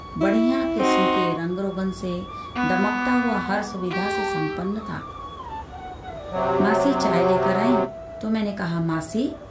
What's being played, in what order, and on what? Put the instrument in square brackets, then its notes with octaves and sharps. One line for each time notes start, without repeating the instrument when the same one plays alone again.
[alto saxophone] E4
[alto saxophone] C4 [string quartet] D#4 F#4 C6
[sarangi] B3
G4
[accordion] C3 F#3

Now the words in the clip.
बढ़िया किस्म के रंग रोगन से दमकता हुआ हर सुविधा से संपन्न था। मासी चाय लेकर आई तो मैंने कहा, मासी